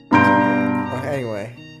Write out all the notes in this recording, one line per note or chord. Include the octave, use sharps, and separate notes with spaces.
G2 B2 A#5 C6 G6 D7